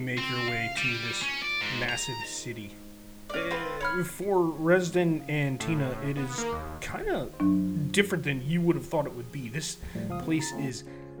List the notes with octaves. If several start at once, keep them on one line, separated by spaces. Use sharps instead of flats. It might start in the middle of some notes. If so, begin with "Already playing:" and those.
C4
F5
G3
C#4
D5
G#2
A#5
C#4 D5
C4 F4 B4
C#5 B5 F6
A2
B3
A#3
D#2
F#2 F#3 D4
A2 F3 G3 A3
C#2 F3 F5 D#6
B3
A#5 A6
A3 C4 C#4 F4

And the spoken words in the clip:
make your way to this massive city. Uh, for Resden and Tina, it is kind of different than you would have thought it would be. This place is